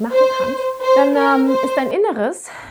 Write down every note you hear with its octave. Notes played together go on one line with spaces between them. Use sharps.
C5
C5
A#4
C5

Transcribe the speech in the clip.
machen kannst, dann ähm, ist dein Inneres